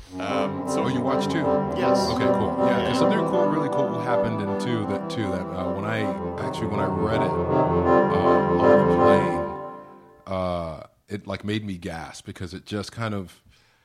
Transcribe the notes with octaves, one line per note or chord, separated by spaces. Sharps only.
F#2
D3 G3 C4
F#2
D3 G3 C4
F#2
D3 G3 C4
F#2
D3 G3 C4
E2
B2 G3 C4
E2
B2 G3 C4
E2
B2 G3 C4
E2
B2 G3 C4
E3
G3 B3 D4
E3
G3 B3 D4
E3
G3 B3 D4
E3
G3 B3 D4
E3
G3 C4
E3
G3 C4
E3
G3 C4
E3
G3 C4
F2
C3 D#3 F#3
F2
C3 D#3 F#3
F2
C3 D#3 F#3
F2
C3 D#3 F#3
F2
D3 G3 C4 F4
F2
D3 G3 C4 F4
F2
D3 G3 C4 F4
F2
D3 G3 C4 F4